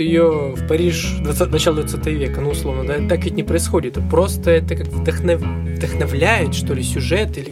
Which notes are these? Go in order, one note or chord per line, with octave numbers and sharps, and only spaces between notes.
E2 F#3
B2 E3
E2 E3
E3
B2
E3
C#2 F#3
B2
C#2 D#3
B2
C#2
C#3
C#2 E3
D#3
C#3
E3
E2 G#3
F#3
C#3
G#3
E2 A3
C#3
E2 F#3
C#3
E2
C#3
E2
C#3
E2
C#3
E2 E3
B2
E2 F#3
B2
D#2
C#3